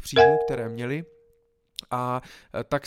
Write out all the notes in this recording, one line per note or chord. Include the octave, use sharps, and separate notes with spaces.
A#4 E5 F#5 G#5 G#6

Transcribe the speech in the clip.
příjmů, které měli, a e, tak